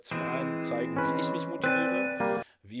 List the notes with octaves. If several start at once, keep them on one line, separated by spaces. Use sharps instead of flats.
E3 G#3 C4
C#4 B4
C4 B4 D5 G#5
G3 A#3